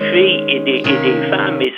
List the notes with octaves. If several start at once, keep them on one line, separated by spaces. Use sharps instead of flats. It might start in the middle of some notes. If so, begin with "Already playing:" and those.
Already playing: D#3 G#3 C#4
C3 D#3 A#3 C#4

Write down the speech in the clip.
filles et des, et des femmes. Et